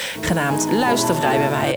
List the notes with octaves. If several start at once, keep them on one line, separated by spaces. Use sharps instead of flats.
D#3 A3 E4
D#3 G#3 B3 D#4 G#5
A5
B2 G#3 C#4 E4 B5
A5
B2 A3 E4 A5
A2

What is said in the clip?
genaamd Luistervrij bij mij.